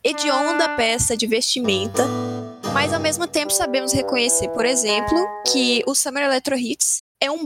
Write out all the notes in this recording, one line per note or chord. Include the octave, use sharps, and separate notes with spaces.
D4
G2
A2 B3 D4 E5
C#2 G2 A#2 D#4 G#4 A5
G3
G2
E3
G#3
B2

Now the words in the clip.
hedionda peça de vestimenta. Mas ao mesmo tempo sabemos reconhecer, por exemplo, que o Summer Electro Hits é um